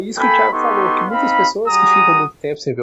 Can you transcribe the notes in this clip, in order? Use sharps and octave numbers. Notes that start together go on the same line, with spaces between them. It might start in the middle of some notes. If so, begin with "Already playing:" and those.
A#3 A4 G5 G#5 B5
B3 D#4 G4 A4 C6 C#6
C4 D#4 F5 B5
G3 F#4 G#4 A#5 D#6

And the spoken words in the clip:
E isso que o Thiago falou, que muitas pessoas que ficam muito tempo sem ver